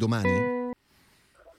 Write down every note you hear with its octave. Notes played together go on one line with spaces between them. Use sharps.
B3 B4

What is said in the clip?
domani?